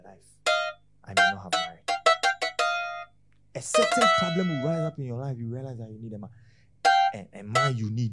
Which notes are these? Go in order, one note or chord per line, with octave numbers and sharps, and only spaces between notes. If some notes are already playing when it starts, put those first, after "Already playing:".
D#5 F5
F5 G5
E5 F#5
F5 G5
E5 F#5
F5 G5
E5 F#5
D#5 F5
D#5
E5
F5
E5 F#5
F5 G5
E5 F#5